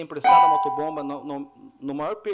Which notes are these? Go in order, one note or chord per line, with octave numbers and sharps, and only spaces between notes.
F#5 G5 B5